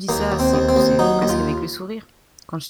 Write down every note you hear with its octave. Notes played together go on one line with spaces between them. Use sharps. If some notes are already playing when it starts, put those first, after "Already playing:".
D#2 A#3
D#2
C4
D#2
C4
D#2
F#3 D#4
D#2
F4